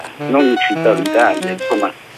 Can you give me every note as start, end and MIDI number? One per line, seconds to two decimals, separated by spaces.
0.19 0.32 50
0.39 0.56 66
0.56 0.75 78
0.75 1.04 52
1.05 1.36 63
1.41 1.54 54
1.60 1.87 72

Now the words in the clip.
in ogni città d'Italia, insomma